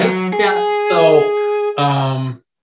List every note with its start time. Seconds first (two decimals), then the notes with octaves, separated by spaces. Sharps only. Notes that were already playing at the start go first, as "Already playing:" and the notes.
0.03 F#3
0.33 G#4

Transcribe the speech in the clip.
Yeah. yeah. So, um,